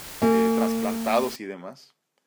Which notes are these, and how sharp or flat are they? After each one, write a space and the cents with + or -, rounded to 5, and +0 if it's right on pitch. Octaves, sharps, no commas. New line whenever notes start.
A#3 -45 G#5 +0